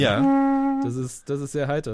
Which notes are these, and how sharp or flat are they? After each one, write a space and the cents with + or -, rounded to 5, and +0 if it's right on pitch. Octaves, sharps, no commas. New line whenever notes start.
C#4 -25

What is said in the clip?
Ja. Das ist, das ist sehr heiter.